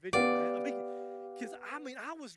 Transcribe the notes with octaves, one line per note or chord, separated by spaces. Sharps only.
B3 G4 D5 F5 F#5